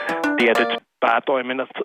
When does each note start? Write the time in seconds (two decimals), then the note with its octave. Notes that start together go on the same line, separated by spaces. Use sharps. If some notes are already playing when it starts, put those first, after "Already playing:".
Already playing: D5
0.09 E3
0.24 D4
0.40 B3
0.55 A#3 D5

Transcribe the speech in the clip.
tietyt päätoiminnat